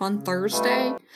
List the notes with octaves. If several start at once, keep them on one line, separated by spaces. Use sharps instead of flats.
C#3
G3 A3 F4 B4 D#5 G#5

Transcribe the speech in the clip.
on Thursday.